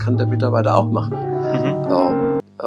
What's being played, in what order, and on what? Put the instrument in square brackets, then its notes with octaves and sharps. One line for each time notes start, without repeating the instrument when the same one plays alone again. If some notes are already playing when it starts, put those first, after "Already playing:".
Already playing: [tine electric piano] A2
[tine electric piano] D#4 [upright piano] G4
[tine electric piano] A#3
D#4
A#3
C#3
[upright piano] G4
[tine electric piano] C#3 [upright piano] F#4
[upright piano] E4
[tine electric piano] C#3 [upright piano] D#4
[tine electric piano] F#3
[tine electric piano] C#4 [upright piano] D4
[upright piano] C4
[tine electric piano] C#3 [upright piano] A#3
[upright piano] A#3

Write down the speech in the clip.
kann der Mitarbeiter auch machen. Mhm.